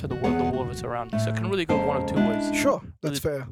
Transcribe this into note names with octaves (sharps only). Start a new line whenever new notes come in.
F#4
E2 B3 G#4 C#5 F#5
F#4
A2 A3
F2 G#3 A#3 C#4 C5 A5
G#3 C#4 D4 E4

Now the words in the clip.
to the world, the world that's around me. So it can really go one of two ways. Sure, that's fair.